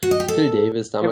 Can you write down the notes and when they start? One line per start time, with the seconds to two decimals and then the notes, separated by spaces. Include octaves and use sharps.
0.03 F#4
0.11 D#5
0.20 G4
0.28 A4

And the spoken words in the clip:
Phil Davis damals.